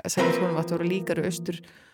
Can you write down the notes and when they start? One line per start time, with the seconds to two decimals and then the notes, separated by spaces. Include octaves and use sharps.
0.17 E3 F3 A#3 C4 A#4 B4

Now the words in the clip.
samkvæmt honum að það voru líkari austur